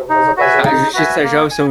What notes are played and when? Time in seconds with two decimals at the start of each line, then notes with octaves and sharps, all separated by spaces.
0.09 D#4
0.37 F#4 B4 E5 G#5
0.66 D#4
0.94 F#4 B4 E5 G#5
1.23 A#3
1.51 G#5